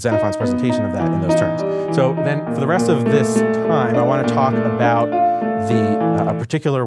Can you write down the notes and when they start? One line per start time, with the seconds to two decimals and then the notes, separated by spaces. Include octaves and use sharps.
0.12 D#4
0.40 B3
0.69 D#4
0.99 E3
1.29 D#4
1.59 G3
1.88 E3
2.17 D#4
2.47 A#2
2.77 A#2
3.06 A3
3.36 A3
3.65 A3
3.94 D4
4.24 A#2
4.53 A3
4.82 D4
5.12 F4
5.41 A3
5.71 A3
6.00 E3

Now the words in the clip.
Xenophon's presentation of that in those terms. So, then for the rest of this time, I want to talk about the, uh, a particular